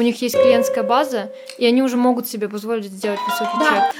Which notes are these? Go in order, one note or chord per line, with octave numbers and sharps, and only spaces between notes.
C5 C#5
D#4
B5
F5
C6
A#4
G5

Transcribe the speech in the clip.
них есть клиентская база, и они уже могут себе позволить сделать высокий да, чек.